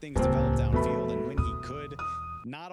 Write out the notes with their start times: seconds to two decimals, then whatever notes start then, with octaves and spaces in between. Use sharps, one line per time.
0.16 D#1 C#2 A2 C4
0.72 F2 B2 A3 B5
1.37 E2 B2 D#6
1.99 D#6